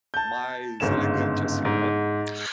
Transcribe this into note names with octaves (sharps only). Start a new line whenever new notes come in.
A5 G6
G1 G#2 C#3 C#4 E7
G#2